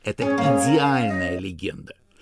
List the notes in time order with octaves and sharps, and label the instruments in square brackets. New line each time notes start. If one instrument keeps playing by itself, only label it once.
[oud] C#4 [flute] G#4
[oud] A#3
[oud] C#4 [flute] G#4
[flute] A#4
F5
F5
D#5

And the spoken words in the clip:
Это идеальная легенда.